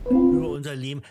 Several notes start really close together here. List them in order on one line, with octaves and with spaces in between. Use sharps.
B4 C4 F4